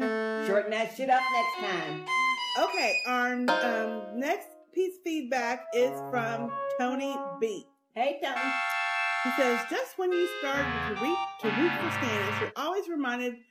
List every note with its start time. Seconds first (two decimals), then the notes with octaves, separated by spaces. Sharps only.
0.01 A3
1.18 C6
1.56 F#4
2.07 C6
2.40 B5
2.71 D#7
3.48 D#4 F4 C5
5.41 E5
5.79 C#3
6.12 C#3
6.46 C#5
6.88 C#4
8.36 F5 G5 A5 C#6 E6
10.10 G#4 C5
10.53 E2 C#3 E3 B3
10.95 G5 A#5 D6
11.42 C#3 G3 A3 B3 C#4 D4
11.77 G#2 C3 G3 A3